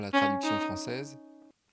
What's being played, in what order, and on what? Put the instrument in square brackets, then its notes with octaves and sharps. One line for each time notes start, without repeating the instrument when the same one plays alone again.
[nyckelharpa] C#4
D#4